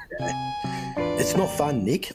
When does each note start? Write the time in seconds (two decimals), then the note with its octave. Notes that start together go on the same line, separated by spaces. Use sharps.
0.19 C3 G#5
0.64 C3 F#3
0.96 G#1 E2 D4 F4 B4 D5
1.35 G5 A#5